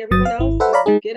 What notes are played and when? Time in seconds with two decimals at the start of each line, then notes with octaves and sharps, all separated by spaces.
0.11 G1 F#3 D#6 A6
0.25 F5
0.38 G#1 E4
0.60 A4 B4 C5 E5 F#5
0.73 C#5 D5 F5 A#5 B5
0.86 G#3 D#4 G#4